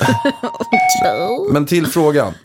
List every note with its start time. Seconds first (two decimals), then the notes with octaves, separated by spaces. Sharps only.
0.05 A#5
0.73 F#5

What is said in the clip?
Men till frågan.